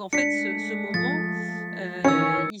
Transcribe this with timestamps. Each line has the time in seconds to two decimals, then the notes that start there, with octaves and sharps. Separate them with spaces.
0.13 G#3 A3 D4 B6 C#7
0.94 F3 A6
2.05 D#3 E3 C#4 E6 C#7